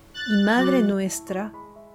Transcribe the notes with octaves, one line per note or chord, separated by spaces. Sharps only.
F#6 A6
F#3 F#4 D6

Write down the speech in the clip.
y Madre nuestra,